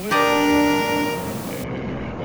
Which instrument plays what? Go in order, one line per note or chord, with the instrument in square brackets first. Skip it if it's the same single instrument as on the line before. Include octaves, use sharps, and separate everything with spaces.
[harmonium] D4 [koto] G4 D5 D#5 [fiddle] A#4